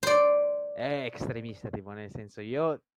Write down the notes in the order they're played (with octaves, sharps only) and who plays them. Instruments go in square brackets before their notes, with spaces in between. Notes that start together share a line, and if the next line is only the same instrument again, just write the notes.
[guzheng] C5 D5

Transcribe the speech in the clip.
è estremista, tipo, nel senso, io